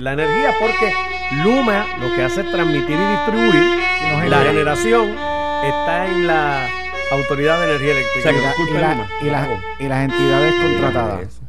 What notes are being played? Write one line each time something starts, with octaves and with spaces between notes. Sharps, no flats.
A4
F#4
F#4
F4
F4
D4
F4
F#4
G#4
F4
D4
F4
F#4
C#5
D5
C#5
B4
A4
F4